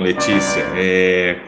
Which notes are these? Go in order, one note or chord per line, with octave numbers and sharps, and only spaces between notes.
C#2 D5
C#2
C#2